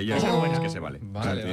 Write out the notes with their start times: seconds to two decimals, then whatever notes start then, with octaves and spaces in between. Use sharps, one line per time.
0.11 C#3
0.17 A2
0.22 G#3
0.27 A#3
0.33 E3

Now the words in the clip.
ella, Esa es buena. que se vale. Vale, O sea, vale.